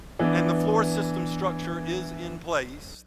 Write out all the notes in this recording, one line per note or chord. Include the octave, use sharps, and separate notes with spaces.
E3 B3 D4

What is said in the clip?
and the floor system structure is in place.